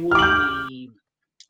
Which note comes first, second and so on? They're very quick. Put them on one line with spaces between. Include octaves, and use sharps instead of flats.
F6 D6 F#7 G6